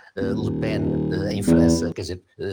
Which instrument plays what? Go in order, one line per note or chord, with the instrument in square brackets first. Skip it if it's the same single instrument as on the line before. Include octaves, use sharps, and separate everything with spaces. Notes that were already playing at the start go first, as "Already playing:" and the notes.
[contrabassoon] D#1
E2